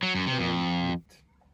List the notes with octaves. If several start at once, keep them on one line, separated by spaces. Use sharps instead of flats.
F#3
F#2
C3
F2